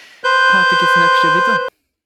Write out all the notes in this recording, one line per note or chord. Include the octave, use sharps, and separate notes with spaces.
B4 C5 G6